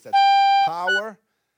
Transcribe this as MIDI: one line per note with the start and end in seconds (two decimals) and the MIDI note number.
0.13 0.66 79
0.87 0.98 90